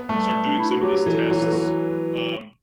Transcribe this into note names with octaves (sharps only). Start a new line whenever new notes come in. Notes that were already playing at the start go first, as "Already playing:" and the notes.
Already playing: B3
G3 A3
G3
D4
E4
F#4
F#3 G4
E3 A4
F#3 B4
E3 A4
F#3
B4